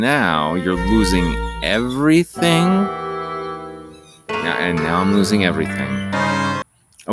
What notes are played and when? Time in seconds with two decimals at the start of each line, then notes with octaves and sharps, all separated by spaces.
0.18 C4
0.76 A1 A#4
2.36 D#2 E3 C4 E4 G4 F#5
4.29 A3 A#3 B4
4.77 F3 F#3 A4
5.10 G2
5.65 D4 E4
6.13 C#3 C#4 D#4 F4 C5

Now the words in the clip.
now you're losing everything? And now i'm losing everything. I